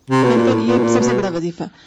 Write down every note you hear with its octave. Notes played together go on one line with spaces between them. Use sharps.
C3
B2
A#2
A2
A#2
B2
A#2
B2